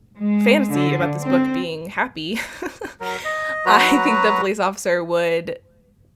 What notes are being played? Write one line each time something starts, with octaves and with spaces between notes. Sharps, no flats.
G#3
D3
C4
F#3 A#4
D#5
F#3 F#4 B4 A#5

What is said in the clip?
fantasy about this book being happy, I think the police officer would